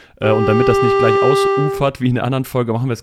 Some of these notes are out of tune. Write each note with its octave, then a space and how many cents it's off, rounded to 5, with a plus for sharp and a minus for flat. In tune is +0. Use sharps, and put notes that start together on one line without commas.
G4 +10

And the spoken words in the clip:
Äh, und damit das nicht gleich ausufert wie in der anderen Folge, machen wir es